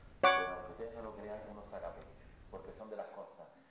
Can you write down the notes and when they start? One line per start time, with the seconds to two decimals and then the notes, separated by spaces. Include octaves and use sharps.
0.23 C#5 F#5 D6